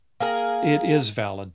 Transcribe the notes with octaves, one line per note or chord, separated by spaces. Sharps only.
A#3 G#4 A#4